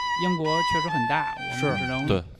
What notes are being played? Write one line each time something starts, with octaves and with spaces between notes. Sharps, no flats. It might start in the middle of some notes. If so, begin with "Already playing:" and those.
Already playing: B5
B5
A5
G5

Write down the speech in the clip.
英国确实很大，我们只能对。